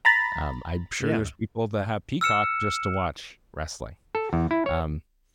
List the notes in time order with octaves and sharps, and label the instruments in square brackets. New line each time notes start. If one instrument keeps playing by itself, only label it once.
[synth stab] A#5 B5 A6
[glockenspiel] E6 F6 C#7 E7
[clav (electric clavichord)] A4
E2
E4
C#5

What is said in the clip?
Um, I'm sure Yeah. there's people that have Peacock just to watch wrestling. Um,